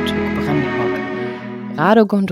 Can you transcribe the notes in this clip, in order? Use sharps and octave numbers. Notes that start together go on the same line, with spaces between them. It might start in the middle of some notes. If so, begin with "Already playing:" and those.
Already playing: E2 B2 G#3 B3 E4 G#4
B2 A3 C#4 D#4 F#4
B2 G#3 B3